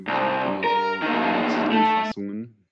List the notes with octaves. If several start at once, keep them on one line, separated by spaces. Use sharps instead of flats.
C2
A#4
E2 D#3
A3